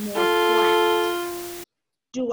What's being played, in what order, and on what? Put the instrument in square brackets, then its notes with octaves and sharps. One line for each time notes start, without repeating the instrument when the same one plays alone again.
[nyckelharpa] F4 [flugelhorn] A4